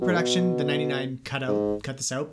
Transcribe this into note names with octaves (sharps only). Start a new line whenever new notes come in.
B2
G#2
B2
G#2